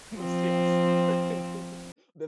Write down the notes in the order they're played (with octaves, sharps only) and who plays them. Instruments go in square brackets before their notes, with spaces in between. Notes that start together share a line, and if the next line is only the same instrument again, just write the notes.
[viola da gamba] F3 C4